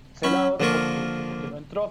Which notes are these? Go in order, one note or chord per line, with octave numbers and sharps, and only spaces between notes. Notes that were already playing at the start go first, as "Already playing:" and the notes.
F#3 C#4 B5 C#6
D3 F3 A#3 F4 A#4 C#6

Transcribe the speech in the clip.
celador porque, que porque no entró,